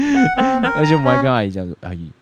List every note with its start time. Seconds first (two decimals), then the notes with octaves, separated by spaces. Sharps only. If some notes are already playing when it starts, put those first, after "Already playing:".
0.16 F#5
0.36 C4
0.64 A#4
0.83 A#5
1.05 C#4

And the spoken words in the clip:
而且我们还跟阿姨讲说，阿姨。